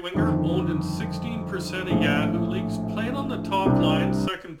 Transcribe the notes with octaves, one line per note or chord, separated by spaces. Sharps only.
G1 F2 D#3
A#1 A2 F3
C2 C3 G3 D4 G4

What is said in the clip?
winger, owned in 16% of Yahoo leagues, playing on the top line, second